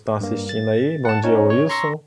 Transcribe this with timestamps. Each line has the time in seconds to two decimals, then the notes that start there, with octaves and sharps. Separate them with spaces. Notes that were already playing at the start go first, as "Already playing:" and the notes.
0.21 G2 A#3
0.49 A6
1.05 F#5 A5
1.24 C#4 D#4 C#5
1.50 C#5
1.69 A#5 C6 C#6 E6 A#6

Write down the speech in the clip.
estão assistindo aí. Bom dia, Wilson.